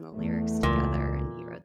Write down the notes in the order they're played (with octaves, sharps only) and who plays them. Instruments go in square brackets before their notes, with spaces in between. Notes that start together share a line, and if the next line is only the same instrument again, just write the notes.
[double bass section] E2 A3
[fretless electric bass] C#2 [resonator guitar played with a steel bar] A#2